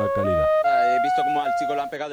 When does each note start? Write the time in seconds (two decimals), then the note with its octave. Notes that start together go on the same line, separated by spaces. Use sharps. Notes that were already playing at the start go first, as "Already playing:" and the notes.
Already playing: C#5
0.24 D#5
0.64 F5
1.05 F#5
1.45 F5